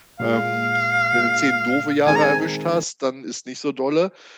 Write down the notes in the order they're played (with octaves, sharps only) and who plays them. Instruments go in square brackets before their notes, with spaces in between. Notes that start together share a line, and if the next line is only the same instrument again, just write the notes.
[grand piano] A#2 G#3 F4 [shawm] F5
[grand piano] A#2 G#3 F4
[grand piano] D#3 G#3 C4 G#4 [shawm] G#5
[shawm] A#5
G#5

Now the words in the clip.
Ähm, wenn du zehn doofe Jahre erwischt hast, dann ist nicht so dolle.